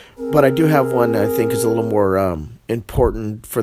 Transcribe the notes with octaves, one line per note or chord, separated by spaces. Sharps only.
C4 G#4 A#4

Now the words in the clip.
But I do have one that I think is a little more um, important for